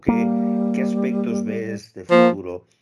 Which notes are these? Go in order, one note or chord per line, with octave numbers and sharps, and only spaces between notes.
G3 A#3
F3 A#3